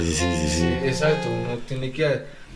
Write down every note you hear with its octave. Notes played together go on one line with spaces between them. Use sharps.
D#3
F3 F4
F#4
G#4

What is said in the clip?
sí, sí, sí, sí. Eh, Exacto, uno tiene que.